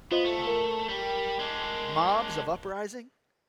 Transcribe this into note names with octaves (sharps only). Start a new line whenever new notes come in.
B3 F4 C5 D#5
A3
A#4
G3
G#3 D4